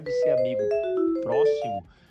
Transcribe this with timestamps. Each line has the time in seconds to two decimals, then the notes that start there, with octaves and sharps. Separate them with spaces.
0.06 B4
0.22 D#5
0.38 C5
0.59 G#4
0.71 E5
0.83 F#4
0.97 E4
1.15 C5
1.32 A4
1.45 D5
1.62 F5